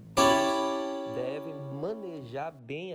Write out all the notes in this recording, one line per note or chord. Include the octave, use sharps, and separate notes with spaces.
C#4 E4 G4 A5 B5